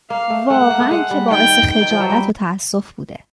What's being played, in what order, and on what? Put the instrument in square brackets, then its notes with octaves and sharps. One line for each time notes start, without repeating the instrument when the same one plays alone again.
[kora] A#3 [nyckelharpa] F5
[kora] A3
[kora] A3 [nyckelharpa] F#5
[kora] A3
A#3
A3
[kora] G#3 [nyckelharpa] F#5
[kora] G3
[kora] D#3 [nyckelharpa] G5
[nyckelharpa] G5
[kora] D#3
F3
F#3
G3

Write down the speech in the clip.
واقعا که باعث خجالت و تأسف بوده.